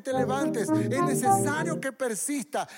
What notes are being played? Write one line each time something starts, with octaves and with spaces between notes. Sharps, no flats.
G2 D3 G#3 C4
D#2 D#3 G3 D#4
C2 A#2 G#3 D#4
D#2 D3 G3 F4
C2 A#2 G3 G4
D#2 D3 F3 A#4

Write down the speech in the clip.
te levantes, es necesario que persista,